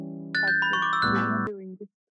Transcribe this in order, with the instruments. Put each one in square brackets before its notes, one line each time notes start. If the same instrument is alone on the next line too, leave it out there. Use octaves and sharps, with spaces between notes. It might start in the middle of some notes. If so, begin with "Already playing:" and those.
Already playing: [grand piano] E3 G3 C#4 E4
[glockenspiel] F#6 A6
G6
B5
C#6
D6
E6
[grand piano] A2 G3 B3 [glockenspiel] F#6